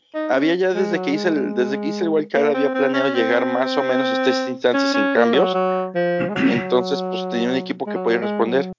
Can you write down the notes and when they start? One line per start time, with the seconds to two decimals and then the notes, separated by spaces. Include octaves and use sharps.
0.15 D#4
0.34 C#4
0.74 G#3
0.94 F#3
1.14 G#3
1.35 G#3
2.35 A#3
2.54 C4
2.74 C4
2.94 C#4
3.14 C4
4.74 C#4
4.94 C#4
5.15 A#3
5.34 F#3
5.54 F#3
5.95 F3
6.29 G#3
6.35 F#3
7.86 G#3
7.95 F#3
8.22 G#3
8.48 F#3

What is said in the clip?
Había ya desde que hice el, desde que hice el wildcard había planeado llegar más o menos a estas instancias sin cambios. Entonces, pues tenía un equipo que podía responder.